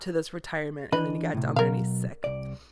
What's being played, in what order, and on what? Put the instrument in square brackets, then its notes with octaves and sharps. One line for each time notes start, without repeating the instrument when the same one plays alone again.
[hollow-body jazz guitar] E3 D4 D#5 [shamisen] B4
[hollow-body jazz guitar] A2 C3
[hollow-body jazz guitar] B2 F#3 [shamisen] A#4 F5
[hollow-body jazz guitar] C2 D5